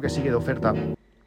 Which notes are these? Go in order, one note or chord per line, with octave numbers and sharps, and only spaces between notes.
E2 D#3 F#3
E2 D#3 F#3 A3 C#4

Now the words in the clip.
que sigue de oferta